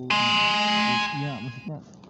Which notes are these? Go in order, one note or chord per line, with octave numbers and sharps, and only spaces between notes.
G#5 C6